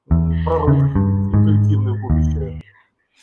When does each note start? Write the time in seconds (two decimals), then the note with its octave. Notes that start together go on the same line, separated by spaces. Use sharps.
0.11 E2
0.68 C#3
0.95 G2
1.34 G#2
2.10 D#2